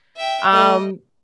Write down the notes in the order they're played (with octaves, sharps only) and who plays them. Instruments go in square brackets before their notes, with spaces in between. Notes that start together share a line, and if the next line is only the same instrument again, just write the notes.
[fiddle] E5 G5
[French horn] A3 [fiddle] D#5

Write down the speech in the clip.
Um,